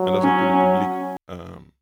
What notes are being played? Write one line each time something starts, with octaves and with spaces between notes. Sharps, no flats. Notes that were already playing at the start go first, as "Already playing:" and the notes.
Already playing: F#3
C#4